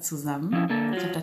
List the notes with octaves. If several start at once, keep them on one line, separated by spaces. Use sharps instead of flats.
F3 C#4 E4
D3 A#3 A4
F#3 F4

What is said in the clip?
zusammen. Ich habe da